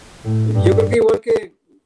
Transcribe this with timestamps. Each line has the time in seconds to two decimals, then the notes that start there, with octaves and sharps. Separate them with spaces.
0.25 A2
0.55 G2